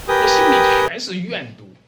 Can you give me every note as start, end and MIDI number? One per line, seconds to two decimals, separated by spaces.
0.08 0.85 67
0.08 0.85 70
0.08 0.85 71
0.08 0.85 79
0.08 0.85 80
0.08 0.85 87